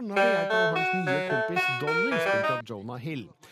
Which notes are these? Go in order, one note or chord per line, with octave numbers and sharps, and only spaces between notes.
G3
A3
F#4
F#3
A3
F#4
A#4
E3
G3
D#4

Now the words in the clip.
ved hjelp av hans nye kompis Donny, spilt av Jonah Hill.